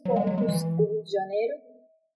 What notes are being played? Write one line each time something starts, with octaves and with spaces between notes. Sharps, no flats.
F#3
G#3
F#3
G#3
E3